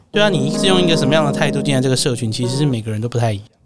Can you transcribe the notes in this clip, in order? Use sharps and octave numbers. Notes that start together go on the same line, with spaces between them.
D#3 G#3
G#3
F#3 B3
G#3 C#4
D#3 G#3
C#3 F#3
F#3
D#3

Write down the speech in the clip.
对啊，你是用一个什么样的态度进来这个社群，其实是每个人都不太一样。